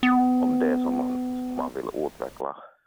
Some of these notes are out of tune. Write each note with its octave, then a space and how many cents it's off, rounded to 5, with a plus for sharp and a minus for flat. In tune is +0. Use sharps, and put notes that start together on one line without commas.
B3 +30